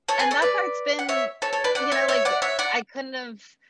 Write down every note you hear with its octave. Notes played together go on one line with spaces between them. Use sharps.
A4 C#5
G#4 B4
A4 C#5
B4 D5
F#5
C#5 E5
A4 C#5
A4 C#5
B4 D5
D5 F#5
C#5 E5
C#5 E5
D5 F#5
C#5 E5
D5 F#5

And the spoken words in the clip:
and that part's been, you know, like I couldn't have